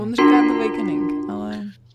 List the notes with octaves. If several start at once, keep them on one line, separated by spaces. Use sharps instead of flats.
D4 F4 F#4 A#4 C6